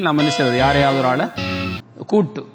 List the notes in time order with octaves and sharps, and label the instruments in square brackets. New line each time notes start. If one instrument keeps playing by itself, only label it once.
[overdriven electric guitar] B4 [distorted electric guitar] E5 [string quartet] F5
[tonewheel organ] D2 C#3 G6 [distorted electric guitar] C4
[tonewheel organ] F3
[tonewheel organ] F#2 E6 [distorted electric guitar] A2 [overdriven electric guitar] C#4